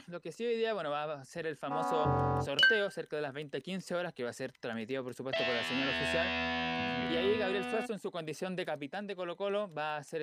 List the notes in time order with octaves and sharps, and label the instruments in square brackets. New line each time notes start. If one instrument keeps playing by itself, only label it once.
[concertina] B3 C#4
[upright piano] F1
[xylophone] G6 F#7
[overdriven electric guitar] B3 E5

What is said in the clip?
Lo que sí hoy día, bueno, va a ser el famoso sorteo cerca de las 20-15 horas que va a ser transmitido por supuesto por la señal oficial. Y ahí Gabriel Suazo, en su condición de capitán de Colo Colo, va a hacer